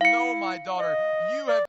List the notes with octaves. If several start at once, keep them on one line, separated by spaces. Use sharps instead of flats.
E4 F5 C#7
D#5
D5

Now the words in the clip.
no, my daughter, you have